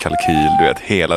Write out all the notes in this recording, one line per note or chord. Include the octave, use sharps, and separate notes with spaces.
F5
F#5
G5